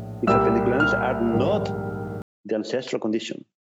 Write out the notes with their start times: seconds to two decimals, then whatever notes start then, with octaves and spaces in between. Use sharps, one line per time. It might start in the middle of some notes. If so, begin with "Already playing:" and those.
Already playing: A#1 A2
0.27 C2 A#2 G3 E6
0.80 F6
1.32 A#1 G#2 D#3 G3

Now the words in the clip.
if appendicularians are not the ancestral condition,